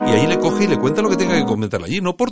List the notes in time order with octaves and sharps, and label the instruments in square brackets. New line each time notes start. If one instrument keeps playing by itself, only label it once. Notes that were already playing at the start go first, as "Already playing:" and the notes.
Already playing: [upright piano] G#3 D#4 [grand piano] B3
[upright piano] A#4
F#4
G#3
D#4
A#4
[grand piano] A#3 [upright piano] C#4
[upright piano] G#2
[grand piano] B3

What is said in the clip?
Y ahí le coge y le cuenta lo que tenga que comentar allí, no por